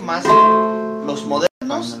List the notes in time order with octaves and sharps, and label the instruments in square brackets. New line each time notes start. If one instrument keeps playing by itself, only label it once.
[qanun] A3 C5 [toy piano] F4 F#4